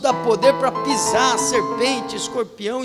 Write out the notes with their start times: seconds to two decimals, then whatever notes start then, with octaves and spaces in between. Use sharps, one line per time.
0.10 E3 B5
0.43 E3 B5
0.75 A3 C6
0.90 A5
1.06 A3 A#5
1.23 B5
1.38 C#3 B5
1.54 C6
1.71 A#3
1.86 G5